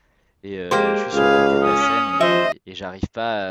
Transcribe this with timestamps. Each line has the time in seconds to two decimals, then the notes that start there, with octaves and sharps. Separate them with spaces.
0.71 G#3 A#3 G4 C5
1.13 C#2 G#4 B4 F5
1.61 C#4 D#6
2.21 F3 C5 D#5 E5